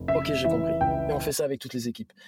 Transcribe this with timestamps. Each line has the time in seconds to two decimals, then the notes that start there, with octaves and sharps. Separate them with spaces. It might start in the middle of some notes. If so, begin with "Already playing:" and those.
Already playing: F1
0.08 C#3 E5
0.44 E3 E5
0.81 C#2 G5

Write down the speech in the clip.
Ok, j'ai compris. Et on fait ça avec toutes les équipes.